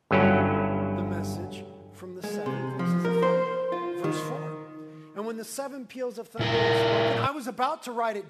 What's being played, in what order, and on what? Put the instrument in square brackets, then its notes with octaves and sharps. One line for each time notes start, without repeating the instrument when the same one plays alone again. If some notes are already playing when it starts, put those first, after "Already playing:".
[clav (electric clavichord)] G1 G2 F#3 C#4 E4
[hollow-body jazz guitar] G#3
C3
F3
A#4
C5
F4
D#3
[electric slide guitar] A#2 E4 A#4